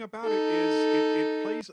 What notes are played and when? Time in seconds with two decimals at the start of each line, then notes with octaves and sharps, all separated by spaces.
0.24 D#4 A4